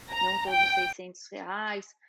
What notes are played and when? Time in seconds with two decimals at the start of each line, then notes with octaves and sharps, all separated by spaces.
0.11 A#5
0.50 G5